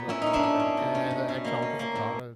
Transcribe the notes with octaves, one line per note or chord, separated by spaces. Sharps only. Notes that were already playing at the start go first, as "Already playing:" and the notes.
Already playing: A#2 B3
C#4 E4
C#4 D#4
D4 E4
C#4
C#4
B2
C#4
B2
B2
A#3
C#4
A#3
A2